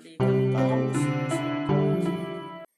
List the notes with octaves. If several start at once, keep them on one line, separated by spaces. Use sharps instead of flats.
C3 G3
C4
D3
E4
D3 G3
F3
E4